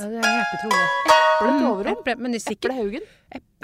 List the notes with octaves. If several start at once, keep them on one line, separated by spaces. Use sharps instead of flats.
F5 G#5
C#5 B5
D#5 A#5 C#6 F#6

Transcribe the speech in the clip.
Ja, det er helt utrolig. Eple til overrom. er sikkert Eplehaugen.